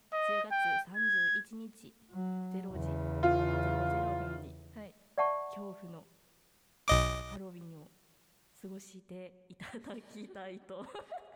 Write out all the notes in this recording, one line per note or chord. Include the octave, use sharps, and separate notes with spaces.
D#5
G5
G#6
F#3
E2 C#3
F4
D5 E5 F#5 A5 C#6
B1 D#5 D6